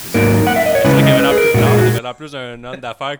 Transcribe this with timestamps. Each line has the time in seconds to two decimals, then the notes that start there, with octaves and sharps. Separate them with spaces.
0.14 G#2 F#3 A#3 D#4 A#4
0.47 F#5
0.56 E5
0.66 D#5
0.75 C#5
0.85 C#3 G#3 C#4 E4 B4
1.03 D#5
1.19 B4
1.31 G#4
1.38 A#4
1.54 A#2 G#3 D#4 F#4
1.66 G#4
1.77 F#4